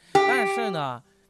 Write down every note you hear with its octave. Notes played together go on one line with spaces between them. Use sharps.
G4